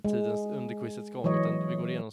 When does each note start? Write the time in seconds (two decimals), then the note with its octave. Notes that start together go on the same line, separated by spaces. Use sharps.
0.05 G#3
1.24 E3 F#3 C#5 D#5